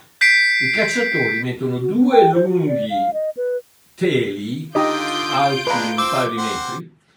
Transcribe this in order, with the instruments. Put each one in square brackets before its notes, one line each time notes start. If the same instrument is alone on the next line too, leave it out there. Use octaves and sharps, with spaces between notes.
[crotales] G6 B6 C7 D7
[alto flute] F#4
B3
G5
C5
F#4
D5
F5
D#5
B4
[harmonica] D3 D#6 [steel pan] D#4 G4 D#5 [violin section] F4 G6 D7
[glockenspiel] G7
[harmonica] G#3 D4 [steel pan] B4 A#5
[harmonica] C4 C5 E6 [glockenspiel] D6
[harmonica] C4 C5 F#5